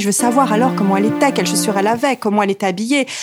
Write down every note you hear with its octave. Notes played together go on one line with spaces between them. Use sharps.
F3 D4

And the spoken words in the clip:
Je veux savoir alors comment elle était, quelles chaussures elle avait, comment elle était habillée,